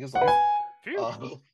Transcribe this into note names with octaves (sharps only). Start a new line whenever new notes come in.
F#5
B4
G#5